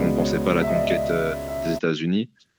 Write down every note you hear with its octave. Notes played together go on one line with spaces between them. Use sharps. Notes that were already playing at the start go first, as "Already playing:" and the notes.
Already playing: C#2 B2 G#3 B3 D5
C#5
E5
D#5
D5
D#5
E5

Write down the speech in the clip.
On ne pensait pas à la conquête euh, des États-Unis.